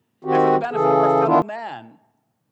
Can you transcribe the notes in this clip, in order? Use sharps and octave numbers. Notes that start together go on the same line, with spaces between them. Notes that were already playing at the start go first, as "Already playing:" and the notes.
D#3 C4 F#4 G4
C#3 E3 G#4 A4
D#3 E3 B3 D4 E4 F4